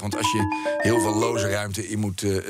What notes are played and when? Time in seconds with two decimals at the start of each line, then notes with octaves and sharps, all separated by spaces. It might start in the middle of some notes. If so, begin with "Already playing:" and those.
0.13 D#4
0.24 B5
0.39 D#4
0.52 A5
0.66 D5
0.80 E5
0.95 E4
1.08 G#4
1.22 G4
1.35 D5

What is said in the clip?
Want als je heel veel loze ruimte in moet,